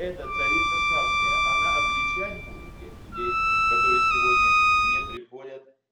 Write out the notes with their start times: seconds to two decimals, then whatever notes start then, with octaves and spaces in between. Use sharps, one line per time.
0.24 D6
3.15 E6
4.11 D#6